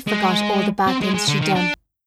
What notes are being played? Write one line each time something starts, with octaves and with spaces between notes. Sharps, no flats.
G#3
C4
G#3
G#3
D3
D#3
D4